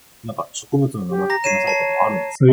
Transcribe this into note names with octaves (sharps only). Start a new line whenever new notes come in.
G4
A#5 A#6
C#5 C7 D#7 E7
A5 C7